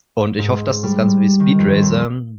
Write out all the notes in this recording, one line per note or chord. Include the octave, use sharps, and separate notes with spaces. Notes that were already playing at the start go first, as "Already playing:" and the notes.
G#2
G3
D#3
F2
F2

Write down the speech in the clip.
Und ich hoffe, dass das Ganze wie Speed Racer